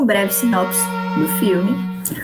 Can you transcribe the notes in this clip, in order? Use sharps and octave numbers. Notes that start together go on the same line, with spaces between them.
F#3 A#4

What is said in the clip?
Um breve sinopse do filme